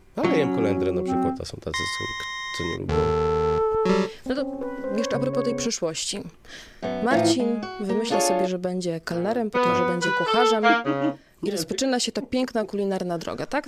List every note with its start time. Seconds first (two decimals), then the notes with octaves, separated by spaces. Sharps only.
0.24 F#3 C#4
1.04 C4
1.74 C6 A#6
2.89 D#2 A4
3.85 F#3 G3
4.26 C4
4.38 C#4
4.61 B4
4.84 C5
4.98 C#5
5.14 C#3
5.34 C#5
5.49 B3
6.82 F#2 B3
7.11 A2 E3 F3 D#4 F4
7.39 G#3
7.63 F#4
7.89 A#3
8.10 D4 F4 G#4 A4 B4 C#5
9.09 A#2
9.54 B3
10.02 B4
10.26 A4
10.63 A#3
10.85 C#3